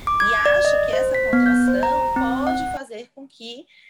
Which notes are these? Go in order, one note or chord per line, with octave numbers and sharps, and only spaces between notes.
D6
G#6
D5
D#5
C5
B6
B3
G6
C5
A#5
C4
F#5